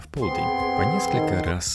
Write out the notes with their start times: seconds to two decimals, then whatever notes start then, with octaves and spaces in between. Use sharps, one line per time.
0.22 B3 C4 G#4 C6
1.14 D#3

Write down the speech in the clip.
в полдень, по несколько раз